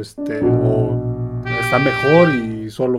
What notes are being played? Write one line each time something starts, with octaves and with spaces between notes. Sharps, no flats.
D4
A#1 B2
G4